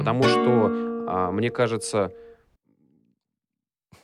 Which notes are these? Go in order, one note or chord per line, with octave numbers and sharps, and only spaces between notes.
A#3 D4 F#4